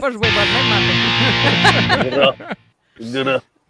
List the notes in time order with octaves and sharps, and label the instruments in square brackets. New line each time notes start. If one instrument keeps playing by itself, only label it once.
[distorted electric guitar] A#2 F3